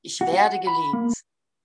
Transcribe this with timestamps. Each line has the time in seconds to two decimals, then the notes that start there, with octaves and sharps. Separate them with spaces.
0.21 F#4
0.33 F#4
0.67 B5
0.93 A#3